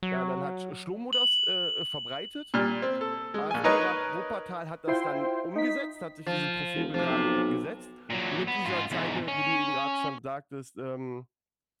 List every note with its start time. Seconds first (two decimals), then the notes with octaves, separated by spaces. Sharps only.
0.03 F#3
1.13 F#7
2.54 A#2 G3 F6
2.82 C4
3.01 A4
3.34 G#3
3.51 A#1 G#5
3.64 D#4 A#4 B4 C#5 D#5
4.87 E4 F4 C5 G5 C6
5.55 D#4 B6
6.26 F3
6.76 E1
6.94 F1 C3 F3
7.09 B1
8.10 A#2 F#3
8.47 B3
8.65 G#2 F4
8.91 E2 G#2
9.28 C#4